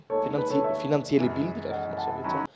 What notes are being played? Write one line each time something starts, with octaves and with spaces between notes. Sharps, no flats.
D#2 D#3 G#3 A4 C#5
B4
A4 C#5
C#5 E5
F#2 E3 G#3
D#5 F#5
F#5 A5
D#3 F#3 C#4 G#5 B5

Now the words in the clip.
finanzie finanzielle Bildung, eigentlich kann man so jetzt sagen.